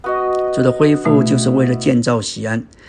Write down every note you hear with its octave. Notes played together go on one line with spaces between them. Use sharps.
B3 F#4 D#5
B2 A3 E4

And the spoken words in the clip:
主的恢复就是为了建造喜安，